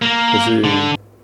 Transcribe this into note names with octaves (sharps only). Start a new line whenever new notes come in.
A#3 A#4
D3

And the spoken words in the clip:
可是